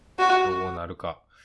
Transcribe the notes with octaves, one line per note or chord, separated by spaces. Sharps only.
F#4